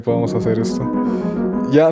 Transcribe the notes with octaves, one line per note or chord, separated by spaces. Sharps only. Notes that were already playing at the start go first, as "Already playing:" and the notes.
C#3 F3
D#3 F#3
F3 G#3
F#3 A#3
G#3 B3
B3 D#4
G#3 B3
F#3 A#3
F3 G#3
F#3 A#3
G#3 B3